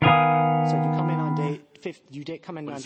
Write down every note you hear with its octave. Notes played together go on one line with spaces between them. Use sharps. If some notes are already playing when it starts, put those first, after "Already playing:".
D#3 B3 F5 G#5 D#6